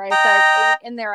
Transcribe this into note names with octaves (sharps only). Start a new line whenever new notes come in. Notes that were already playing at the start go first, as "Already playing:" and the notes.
D#5 G5 A#5